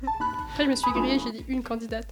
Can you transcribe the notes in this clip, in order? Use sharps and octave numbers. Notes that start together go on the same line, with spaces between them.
A5
D#2 B5 F#6
G2
B4 G#5 B5 D#6
F#3 A3 C#4 D4 F4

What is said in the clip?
Après, je me suis grillée, j'ai dit une candidate.